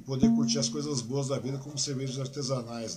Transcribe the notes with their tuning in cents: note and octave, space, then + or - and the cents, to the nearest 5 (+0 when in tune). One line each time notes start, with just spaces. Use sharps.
A#3 -20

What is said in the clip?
poder curtir as coisas boas da vida como cervejas artesanais,